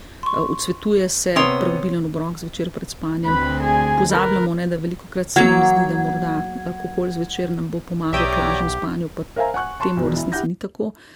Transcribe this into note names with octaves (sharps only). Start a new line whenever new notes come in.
C6 C#6
C3 B3 C#5 C6 D#6 D7
D2 C4 B4 B5
G#4 G#5
A#4 B4
F#3 A#3 F#5 G#6
B1 G4 C#5 D5 E5 G5 A#5 D#6
A#4 C5 E5 F5 G#5 A#5
F#5 G#5 C#6 F#6
A5 C6 C#6 E7
E1 B1
E4
E4 G4 F#5 G6 A#6